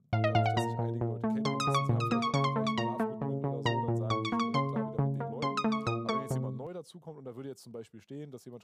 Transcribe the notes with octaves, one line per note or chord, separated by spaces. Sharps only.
A2 F5
D#5
A2 F5
F#5
A#2 A#5
A#2
A#2
A3
C#3 C6
D#6
C#3
C#6
A#2
D#6
A#3 D#6
C#6
C#3 C#6
C6
A3
C#6
A#2 A#5
A3
C#3
C#3
A#2 A#5
A#2
A2 C#6
C#6
A#3
C#6
C#3 C6
A3
C#3
A#3
C#3 C6
D#6
A3
C#6
A#2 D#6
A3 C#6
C3